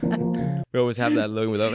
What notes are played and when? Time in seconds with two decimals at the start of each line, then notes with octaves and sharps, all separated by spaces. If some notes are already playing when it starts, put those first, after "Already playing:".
0.02 F3 A#3
0.20 F3 A#3
0.39 C#3 F3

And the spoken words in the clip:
we always have that look with them.